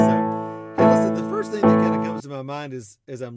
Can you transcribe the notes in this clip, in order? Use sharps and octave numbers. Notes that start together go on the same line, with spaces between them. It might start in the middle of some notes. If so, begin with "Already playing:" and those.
Already playing: A2 E3 A3
A2 E3 A3
A2 E3 A3